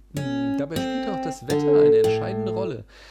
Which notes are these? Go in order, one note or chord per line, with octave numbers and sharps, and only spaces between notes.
C#4
C4
D3
A2